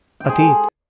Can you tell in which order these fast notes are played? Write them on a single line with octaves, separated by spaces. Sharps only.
G5 C5 G#4 A4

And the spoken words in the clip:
અતીત